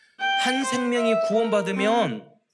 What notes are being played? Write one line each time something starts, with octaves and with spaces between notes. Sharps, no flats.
G5
C5
E5
A#4
C4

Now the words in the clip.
한 생명이 구원받으면